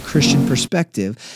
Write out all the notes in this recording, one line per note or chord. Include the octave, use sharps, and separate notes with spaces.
F#2 C#3 A#3